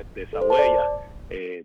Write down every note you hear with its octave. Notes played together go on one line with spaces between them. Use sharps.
A4
C5
A5
D5